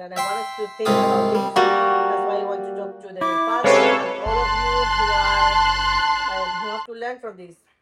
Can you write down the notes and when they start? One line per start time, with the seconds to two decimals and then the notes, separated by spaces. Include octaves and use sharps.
0.16 E5 G5 C6
0.85 C2 G#2 C4 F4 G4 D#6
1.35 G3
1.56 G3 A#3 F#4
3.21 E4 D6
3.64 C3 G#3 C#4 G4 A4 B4 C#5 F5
4.26 F#1 A5 C6 F#6